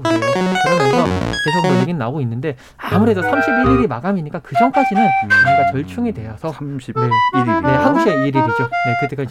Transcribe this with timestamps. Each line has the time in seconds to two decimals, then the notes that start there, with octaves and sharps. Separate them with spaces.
0.05 E4
0.22 C#5
0.35 F#3
0.55 F#5
0.67 C5
0.80 G#4
0.93 B3
1.05 F#2
1.21 A#1
1.33 G#6
1.48 A#5
1.64 F#3
2.92 G#2
3.21 D#4 B4 F#5
3.34 A#4 E5 G5
3.64 C2 A#2 G4 D#6
4.55 F5
4.73 G5
4.94 G5
5.30 G6
5.46 F5
6.96 A4
7.11 B5
7.33 F#4
7.47 E4
7.63 D4
7.95 E4
8.08 D#5
8.35 D#4
8.48 A#4
8.72 F5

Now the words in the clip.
그래요. 그러면서 계속 뭐 얘기는 나오고 있는데 아무래도 31일이 마감이니까 그 전까지는 음, 뭔가 절충이 되어서 31일이요. 네, 네 한국 시간 1일이죠. 네 그때까지